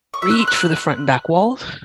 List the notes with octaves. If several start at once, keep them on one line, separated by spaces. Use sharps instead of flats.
C#6
E5
F#6
C6
F#6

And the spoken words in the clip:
Reach for the front and back wall.